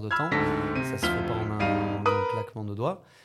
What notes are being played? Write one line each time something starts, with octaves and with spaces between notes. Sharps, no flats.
B5 E6 F6 G#6
D1 G#2 D3 A4 A#6 B6
C3 D#7
F1 D2 F3 F6 B6 G7
E1 G3 D#4 F5 D#7
A#4 B4 B5 D#6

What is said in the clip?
de temps. Ça se fait pas en un, en un claquement de doigts.